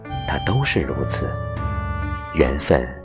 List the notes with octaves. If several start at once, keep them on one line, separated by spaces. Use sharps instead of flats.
F1 C2 C3 G5
D#2 A2 F3 D5
C#2 F#2 D4
E3 C#4